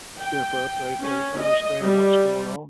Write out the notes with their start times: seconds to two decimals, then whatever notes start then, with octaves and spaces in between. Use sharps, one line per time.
0.22 G5
1.02 C#4
1.41 D#5
1.84 G3